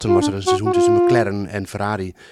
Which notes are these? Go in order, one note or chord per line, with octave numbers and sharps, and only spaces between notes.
F4
D4
F#4
F#4
F4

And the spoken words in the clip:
Toen was er een seizoen tussen McLaren en Ferrari.